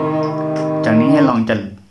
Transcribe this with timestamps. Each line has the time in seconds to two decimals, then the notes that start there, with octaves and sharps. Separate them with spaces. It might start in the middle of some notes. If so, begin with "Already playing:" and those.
Already playing: A2 C3 D#3
0.30 D#3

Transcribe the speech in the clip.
จากนี้ให้ลองจะ